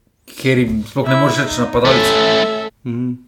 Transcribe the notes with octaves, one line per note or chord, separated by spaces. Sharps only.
E4 E5
D#4
A3 C#4 A4 E5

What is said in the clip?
ker jim sploh ne moreš reči napadalci. Mm.